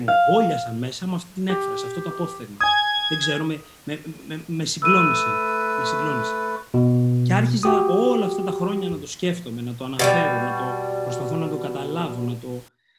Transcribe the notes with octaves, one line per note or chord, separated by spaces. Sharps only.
F5
G4
G#5 D#6 G#6
A3 B4 E6 D#7
B2
F#4 G4 D#6
B2 D#3 G3